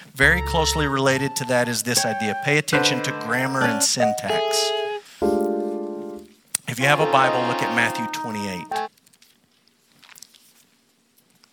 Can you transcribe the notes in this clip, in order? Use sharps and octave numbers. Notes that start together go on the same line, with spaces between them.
C#2 A4 A#5
A5
C#5 G5
D3 B4 C5 D#5
C#4 D4 F#5
D#5 F#5
G#4 A4 E5
G#3 A3 D4 F4 G4
C4 C#4 F4
D#4 A4
D#5
A3 G5 G#5